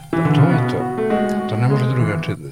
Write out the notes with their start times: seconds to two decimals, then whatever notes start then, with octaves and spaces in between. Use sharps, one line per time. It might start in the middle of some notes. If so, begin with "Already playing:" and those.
0.13 E3
0.25 D3
0.38 C#3
0.50 B2 B3
0.80 F#4
0.98 A3
1.10 G#3 F#4
1.40 F#4
1.70 G#3
2.00 E3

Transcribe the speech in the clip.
pa to je to. Da. To ne može drugačije da